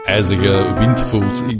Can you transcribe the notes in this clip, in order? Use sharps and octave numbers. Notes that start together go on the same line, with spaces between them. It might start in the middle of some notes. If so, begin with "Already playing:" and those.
Already playing: A4
B2
B2
B2
B2 D#4 F#4
B2
C4 E4
B2
B2 B3
B2
B3
B2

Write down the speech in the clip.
ijzige wind voelt. Ik